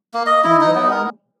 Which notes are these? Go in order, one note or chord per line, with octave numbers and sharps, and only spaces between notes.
A#3
D#5
E4
D#4
B3
A#4